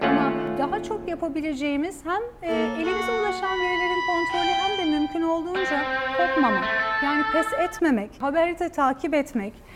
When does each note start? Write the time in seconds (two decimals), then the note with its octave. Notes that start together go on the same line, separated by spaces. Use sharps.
0.01 D#2 A3 C#4 F4 F#5
2.47 A#3 A4
2.84 F#4 F#5
3.45 B5
4.31 G5
5.56 C4
6.62 A3
6.79 A4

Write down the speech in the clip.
Ama daha çok yapabileceğimiz hem e, elimize ulaşan verilerin kontrolü hem de mümkün olduğunca kopmamak. Yani pes etmemek, haberi de takip etmek,